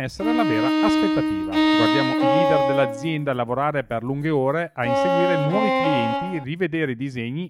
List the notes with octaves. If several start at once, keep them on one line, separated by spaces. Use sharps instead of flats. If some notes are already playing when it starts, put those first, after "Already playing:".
D#4
D#4
C#4
C#4
C4
C#4